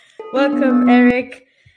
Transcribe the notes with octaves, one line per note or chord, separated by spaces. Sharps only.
A4
D4
B3
B3
B3